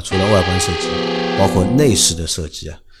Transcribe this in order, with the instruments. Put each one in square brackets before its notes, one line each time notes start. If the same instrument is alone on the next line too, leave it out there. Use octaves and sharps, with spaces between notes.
[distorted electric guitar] G4 G#4
[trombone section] F3 B3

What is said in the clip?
除了外观设计，包括内饰的设计啊，